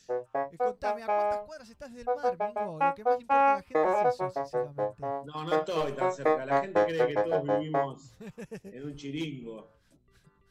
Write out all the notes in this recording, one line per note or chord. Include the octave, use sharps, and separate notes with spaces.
B2
C#3
B3
G#3
G#3
B3
B3
G#3
G#3
C#4
B3
C#4
D#3
F#3
G#3
B3
F#3
C#3
B2
G#2
C#3
D#3
D#3
F#3
D#3
C#3
G#2
B2
G#2
F#2
G#2
C#3